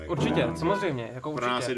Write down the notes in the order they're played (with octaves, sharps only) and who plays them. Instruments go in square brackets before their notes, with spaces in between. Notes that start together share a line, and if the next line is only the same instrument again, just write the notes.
[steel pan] D3 D#3 G3 B3
E3
B4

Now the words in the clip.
Jako určitě, reálně. samozřejmě, jako Pro nás je určitě.